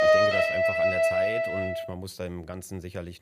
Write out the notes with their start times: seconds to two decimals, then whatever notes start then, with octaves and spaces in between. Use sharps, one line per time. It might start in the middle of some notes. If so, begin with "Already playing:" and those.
Already playing: D#5
0.36 E5